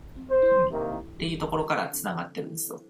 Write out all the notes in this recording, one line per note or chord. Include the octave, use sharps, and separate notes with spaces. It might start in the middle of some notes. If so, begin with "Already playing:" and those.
C5
C3 D#3 A#3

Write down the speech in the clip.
うん。っていうところから繋がってるんですよ。